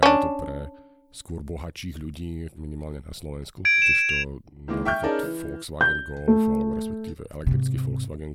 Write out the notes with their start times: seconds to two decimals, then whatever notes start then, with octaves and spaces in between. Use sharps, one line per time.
0.03 C#4 D4
3.65 G#6 D7
3.82 E7
4.09 F7
4.68 D#3 E3 G#3 A#3
4.85 E5 G5 C#6 F6 G6
5.03 C#4 D#4 G#4 A#4 D5 A5
5.23 E3
5.81 G6
6.28 A3
7.47 G#2 C3